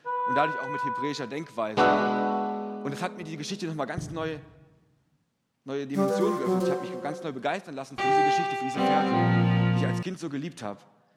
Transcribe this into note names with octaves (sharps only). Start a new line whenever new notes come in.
B4
G#3 B3 D4 F#4 B4 E5
G3
B4
F4
F#3
C5
G4
G3 B3 C4
A#2 F3